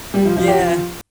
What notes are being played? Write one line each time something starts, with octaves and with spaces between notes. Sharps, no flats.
G3
F3
F3
G4
F3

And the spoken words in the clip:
Yeah,